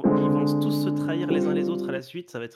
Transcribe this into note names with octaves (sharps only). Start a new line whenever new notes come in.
D3 G#3 C4
G3 C4 F4